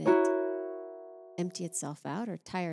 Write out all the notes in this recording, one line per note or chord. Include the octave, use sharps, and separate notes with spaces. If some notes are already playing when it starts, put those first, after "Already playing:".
E4 F#4 A#4 C#5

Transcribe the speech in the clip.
it empty itself out or tire